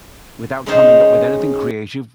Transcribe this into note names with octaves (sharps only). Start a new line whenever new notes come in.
C#3 G#3 C4 C#4 D#4 C5